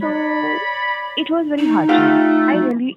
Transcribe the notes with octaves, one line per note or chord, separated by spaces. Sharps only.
C#5 D5 B5
D#4
A3 F4 G4 F5